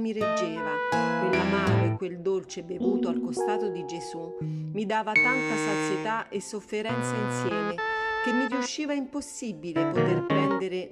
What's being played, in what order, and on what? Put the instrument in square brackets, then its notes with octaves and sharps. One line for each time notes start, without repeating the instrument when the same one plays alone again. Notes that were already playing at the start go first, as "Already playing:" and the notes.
[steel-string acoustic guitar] A3 [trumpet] D#5
[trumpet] B4
[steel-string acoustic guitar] E3 C5 [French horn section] A#3 [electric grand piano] G#5
[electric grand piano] F2 E4 D7 [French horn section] G3
[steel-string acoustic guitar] A2
[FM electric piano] A#3 B3 F#4
F#4 A#4 G#5
D#3
[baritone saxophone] D#3 [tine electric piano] C#7
[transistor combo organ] B2
G#3
A4
B3
[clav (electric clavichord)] D3 [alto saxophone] E4
[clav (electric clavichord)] B2 D#3 F#3 [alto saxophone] A#3
[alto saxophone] F4
[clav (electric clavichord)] D#3 G#3 [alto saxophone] C#4
[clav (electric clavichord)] A#4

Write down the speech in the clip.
mi reggeva, quell'amaro e quel dolce bevuto al costato di Gesù mi dava tanta sazietà e sofferenza insieme che mi riusciva impossibile poter prendere